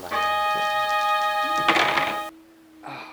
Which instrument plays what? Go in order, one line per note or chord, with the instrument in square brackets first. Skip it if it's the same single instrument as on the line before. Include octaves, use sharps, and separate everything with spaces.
[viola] D#5 G#5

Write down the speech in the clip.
my hand. Oh,